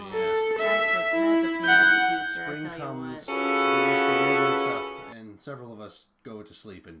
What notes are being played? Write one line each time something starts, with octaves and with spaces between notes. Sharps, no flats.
A4
E5
E4
F#5 G6
C#4 F4 F#4 G#4 A4 B4